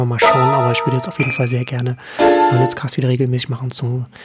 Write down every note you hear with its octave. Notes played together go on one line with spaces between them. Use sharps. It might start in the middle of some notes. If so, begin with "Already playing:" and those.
A#4 E5 A5 D#6
D7 D#7
D4 F4 G#4 A4 A5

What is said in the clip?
wir mal schauen. Aber ich würde jetzt auf jeden Fall sehr gerne einen Netzcast wieder regelmäßig machen zu